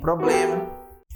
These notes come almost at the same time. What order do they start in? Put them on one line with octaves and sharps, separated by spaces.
F#4 B3 A#4 A4 G4